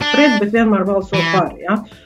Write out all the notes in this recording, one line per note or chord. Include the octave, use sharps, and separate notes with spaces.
D4
E3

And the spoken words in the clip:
ir pret, bet vienmēr balso par. Ja?